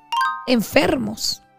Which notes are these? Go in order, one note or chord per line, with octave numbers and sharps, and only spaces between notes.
A#5 C6 D#6 G6